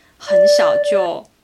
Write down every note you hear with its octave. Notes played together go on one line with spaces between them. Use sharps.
D5